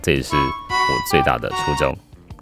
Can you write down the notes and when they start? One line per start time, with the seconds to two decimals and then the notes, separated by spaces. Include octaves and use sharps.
0.30 E4 C#6
0.70 F#4 B5
1.11 G4
1.51 F#4 A#5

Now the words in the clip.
这也是我最大的初衷。